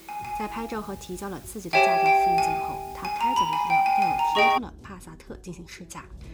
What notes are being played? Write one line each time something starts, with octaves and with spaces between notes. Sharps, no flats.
G#5
G#5
G4 C#5 E5 G5 G#5
G5
G#5
G#5
A#5
B5
G#5
G5
G#5
G#5
A#5
G#4 D#5 G5 C#6